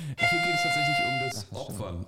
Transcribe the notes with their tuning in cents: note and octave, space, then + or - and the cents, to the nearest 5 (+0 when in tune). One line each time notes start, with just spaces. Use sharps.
F5 +0